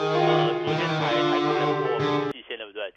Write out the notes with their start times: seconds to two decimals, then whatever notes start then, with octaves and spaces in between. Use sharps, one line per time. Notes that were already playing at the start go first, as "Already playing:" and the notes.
Already playing: D#3 G#4
0.15 F4
0.23 F#4
0.67 D#3
0.78 E3
0.89 D#3
1.01 D3
1.11 F4
1.50 G4
1.55 F#4
1.70 G4
1.85 A4
1.99 D3 G#4